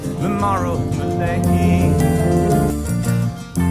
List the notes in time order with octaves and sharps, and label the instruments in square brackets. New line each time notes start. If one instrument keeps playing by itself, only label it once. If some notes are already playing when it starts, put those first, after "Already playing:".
Already playing: [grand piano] F2 D3
F3
G1
F2
D3
F3
G1
F3
G#3
D3
D3
F3
G#3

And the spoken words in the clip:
the moral malaise.